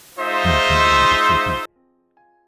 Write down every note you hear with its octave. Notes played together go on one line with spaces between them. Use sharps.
G#3 D#4 F4 C5 E5